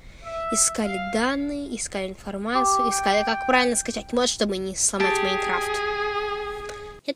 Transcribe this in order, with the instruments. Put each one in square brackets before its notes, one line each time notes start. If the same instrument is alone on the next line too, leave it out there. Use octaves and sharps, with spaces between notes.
[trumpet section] E5
F5
[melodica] G4
G5
[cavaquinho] G4 A5 [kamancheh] G#4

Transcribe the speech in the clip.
Искали данные, искали информацию, искали, как правильно скачать мод, чтобы не сломать Майнкрафт. Я